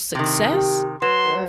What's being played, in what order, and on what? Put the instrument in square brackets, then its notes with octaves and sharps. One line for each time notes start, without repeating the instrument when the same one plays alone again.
[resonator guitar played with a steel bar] C3 D#3
[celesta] G4 G5
[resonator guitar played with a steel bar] F#3 [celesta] B4 E7 [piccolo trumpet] C6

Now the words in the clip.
success. Mm.